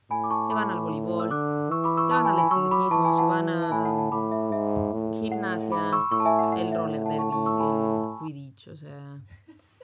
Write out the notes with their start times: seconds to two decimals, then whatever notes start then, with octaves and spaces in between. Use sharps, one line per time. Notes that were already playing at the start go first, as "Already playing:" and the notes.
0.11 A2 G#5 B5
0.24 D6
0.30 A5 C#6
0.50 B5 D6
1.20 E6
1.31 D3 D6 F#6
1.71 E3 C#6 E6
1.84 B5 D6
1.97 C#6 E6
2.11 A5 C#6
2.25 G#5 B5
2.38 G#5 B5
2.51 F#3 C#6 E6
2.71 B5 D6
2.91 E3 A5 C#6
3.05 G#5 B5
3.18 F#5 A5
3.62 A5
3.71 A2 G#5 B5
3.85 F#5 A5
3.98 F#5 A5
4.12 A2 B5 D6
4.31 E5
4.52 G#2 E5
4.93 A2
5.32 F#5
5.72 G#2 B5 D6
5.93 C#6 E6
6.12 A2 C#6 E6
6.20 A5
6.25 E5 G#5
6.39 F#5
6.52 F#5
6.72 E5
7.06 F#5 A5
7.19 A5 C#6
7.32 A2 A5 C#6
7.46 C#6 E6
7.59 G#5 B5